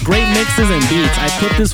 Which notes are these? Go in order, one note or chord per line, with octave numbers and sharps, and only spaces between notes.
F#4
B3
C#4
G#3
C#3
D#3
F#3
D#3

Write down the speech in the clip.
great mixes and beats. I put this